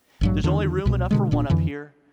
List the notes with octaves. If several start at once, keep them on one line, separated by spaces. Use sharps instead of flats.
A1 G2 F#3
E2 D3 D#3
C2 B2
B2 D3 G#3
D1 A#2 D4
F2 D3 E3